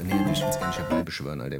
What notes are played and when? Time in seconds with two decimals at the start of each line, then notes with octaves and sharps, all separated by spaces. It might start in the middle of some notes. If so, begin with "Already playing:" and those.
0.11 G3 D4 D#4 G5 C7 G7
0.25 D3 F#3 E5
0.41 C5 E5 A5
0.61 F#5 C6 E6 F#6 A#6
0.76 C5
0.90 B3 C#4 E4 C#5 D#5 B5